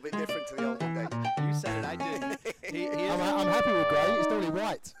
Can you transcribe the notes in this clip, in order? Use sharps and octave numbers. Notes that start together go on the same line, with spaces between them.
G#3
D5
A#3
E3
A#2
G5
D3
A2
F2
C#4
C#4
D4
D5
G2
D#4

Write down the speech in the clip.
bit different to the olden days. You said it, I didn't. He, he I'm, I'm, happy with grey. It's normally white.